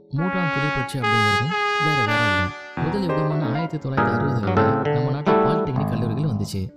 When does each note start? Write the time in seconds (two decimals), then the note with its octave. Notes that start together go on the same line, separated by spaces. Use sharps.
0.19 C#4
1.03 G#4
1.51 G#4
2.07 D4
2.77 E2 B2
2.92 C4 A#5
3.09 D4 D#4 G4 G#4 C5 D#5
3.30 D4 F#4 E5
3.42 A3 C#4 D#4
3.55 F5 B5
3.97 G2 A#2 G#4 A#4 E5
4.43 G2 F#3
4.57 A2 C#3 C4 A4
4.85 D3
5.27 G3 A3 E4 F#4 A4
5.76 G#1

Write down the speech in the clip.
மூன்றாம் தொழில் புரட்சி அப்படிங்கிறதும் வேற வேற இல்லை. முதல் யுகமான ஆயிரத்தி தொள்ளாயிரத்தி அறுபதுகளில் நம்ம நாட்டில் பாலிடெக்னிக் கல்லூரிகள் வந்துச்சு.